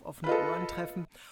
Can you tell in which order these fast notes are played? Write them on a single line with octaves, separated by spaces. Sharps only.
B4 F4 D#5 A4